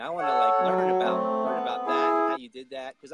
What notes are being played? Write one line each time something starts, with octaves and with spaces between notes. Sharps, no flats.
A4 C#5 F#5
F#3
A3 C4
B3
E4 G#4